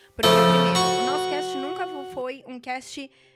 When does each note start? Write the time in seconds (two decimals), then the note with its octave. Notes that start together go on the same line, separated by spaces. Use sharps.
0.23 C#3 F3 A3 A4
0.75 F#4 C#6